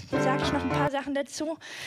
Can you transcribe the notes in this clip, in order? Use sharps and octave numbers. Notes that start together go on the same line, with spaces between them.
D3 G3 C4
F2
D3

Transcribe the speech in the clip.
sage ich noch ein paar Sachen dazu.